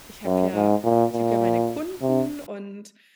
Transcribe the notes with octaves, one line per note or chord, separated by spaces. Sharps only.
F#2
G#2
A#2
A#2
C3